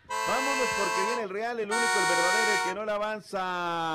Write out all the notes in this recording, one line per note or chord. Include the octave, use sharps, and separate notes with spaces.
A3 C5 B5
F#4 A#4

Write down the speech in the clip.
Vámonos porque viene el real, el único, el verdadero, el que no le avanza.